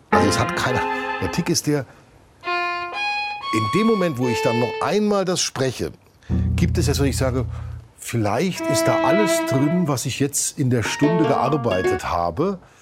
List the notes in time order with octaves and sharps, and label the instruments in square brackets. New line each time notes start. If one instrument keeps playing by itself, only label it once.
[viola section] F3 C4 F4 [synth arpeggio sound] G#3 A4
[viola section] C4 G#4 A5
[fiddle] F4
G#5
C#6
A4
[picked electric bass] A#1 E2 F#3 A#3
[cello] E4
[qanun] A#5
A3
A#3
C#5
F#4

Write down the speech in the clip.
Also es hat keiner, der Tick ist der, in dem Moment, wo ich dann noch einmal das spreche, gibt es jetzt, wo ich sage, vielleicht ist da alles drin, was ich jetzt in der Stunde gearbeitet habe